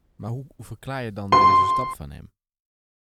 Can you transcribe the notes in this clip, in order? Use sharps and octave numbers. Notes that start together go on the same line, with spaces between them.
C6